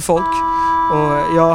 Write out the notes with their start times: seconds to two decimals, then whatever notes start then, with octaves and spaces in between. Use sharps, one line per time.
0.16 E4 D6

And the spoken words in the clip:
folk. Och jag